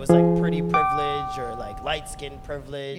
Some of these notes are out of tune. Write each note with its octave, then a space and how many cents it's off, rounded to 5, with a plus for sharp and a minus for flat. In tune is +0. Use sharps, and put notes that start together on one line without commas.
F3 -30 G#4 +5
G5 -35 D6 +0